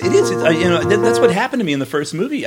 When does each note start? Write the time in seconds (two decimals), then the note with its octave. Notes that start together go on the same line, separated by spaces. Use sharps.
0.01 A#2
0.22 A#3
0.42 A#3
0.62 A#2
0.83 A#2
1.03 A#3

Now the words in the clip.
It is. It's, you know, that, that's what happened to me in the first movie.